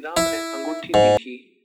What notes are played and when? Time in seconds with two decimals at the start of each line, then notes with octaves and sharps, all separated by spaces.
0.17 E4
0.94 G#2